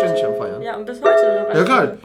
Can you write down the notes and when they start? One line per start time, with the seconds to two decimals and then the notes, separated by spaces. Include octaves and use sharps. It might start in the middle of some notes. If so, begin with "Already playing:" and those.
Already playing: G#4 C5 E5
1.05 G#4 B4 E5